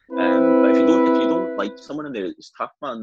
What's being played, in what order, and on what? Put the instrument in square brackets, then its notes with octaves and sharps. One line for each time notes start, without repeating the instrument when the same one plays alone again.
[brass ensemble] C4 E4 B4